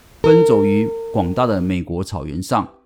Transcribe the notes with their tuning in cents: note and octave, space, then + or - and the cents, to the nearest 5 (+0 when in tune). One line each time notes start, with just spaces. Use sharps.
A#4 -35